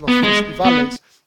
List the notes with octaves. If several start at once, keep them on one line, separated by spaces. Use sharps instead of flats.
B3
G#3
B3